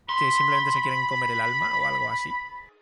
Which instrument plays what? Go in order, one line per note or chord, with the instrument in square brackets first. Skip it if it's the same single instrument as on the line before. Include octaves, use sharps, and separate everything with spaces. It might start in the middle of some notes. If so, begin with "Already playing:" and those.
[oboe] B5 [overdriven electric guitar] C6